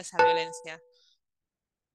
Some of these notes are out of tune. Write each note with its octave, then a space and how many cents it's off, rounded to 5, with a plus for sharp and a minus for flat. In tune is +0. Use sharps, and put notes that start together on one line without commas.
B4 +0 A5 +0